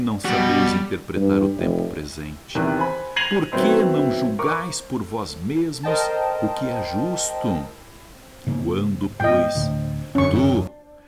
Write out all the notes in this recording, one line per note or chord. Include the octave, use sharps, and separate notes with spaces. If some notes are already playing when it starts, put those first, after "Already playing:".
B2 G3 F#4
G2
F1
E2 C3 D#3 E3 F#6
C5 G#5 B5
G#6 A#6 C7 D#7 F7 F#7
D#3 F#3 B3 C4 E4
A#4 C#6 D6
A#4 C5 D#5 G5 A5
G#2 C#3 A#3
G#2 B2 D#5 G5
D2 A2 D3
E1 F#2 D3 C#4 C#6